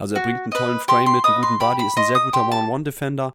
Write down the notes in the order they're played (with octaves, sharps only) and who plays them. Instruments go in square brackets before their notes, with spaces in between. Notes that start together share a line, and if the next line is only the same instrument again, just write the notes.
[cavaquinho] F#4
B4 D#5
G4 C6
C6
B4 D#5 D#6
C6
G4 B5
B5
D#5 C6
D#6
G4 C6
A5